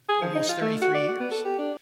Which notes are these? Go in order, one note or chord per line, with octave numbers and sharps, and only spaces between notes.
G#4
F3
D#4
F4
A3
F#4
D5
F#4
B3
A4
G4
D4